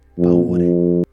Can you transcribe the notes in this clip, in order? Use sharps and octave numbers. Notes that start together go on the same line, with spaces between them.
F2
F2